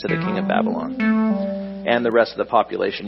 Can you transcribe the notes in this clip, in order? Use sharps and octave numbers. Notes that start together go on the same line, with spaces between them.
E3
F#3
G3
A3
B3
C4
A3
G3
F#3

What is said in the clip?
to the king of Babylon, and the rest of the population.